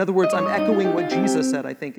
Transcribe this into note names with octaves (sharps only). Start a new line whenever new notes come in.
D#5
G2 C#5
D#5
D#4 D#5
F4
D#4 G4
F4
C4 G4
G4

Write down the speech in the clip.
other words, I'm echoing what Jesus said, I think,